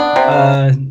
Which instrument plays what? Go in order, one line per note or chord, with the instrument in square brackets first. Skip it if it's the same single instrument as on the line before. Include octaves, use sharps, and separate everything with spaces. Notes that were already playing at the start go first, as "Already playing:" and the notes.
Already playing: [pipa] B3 D4
C3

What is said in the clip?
呃，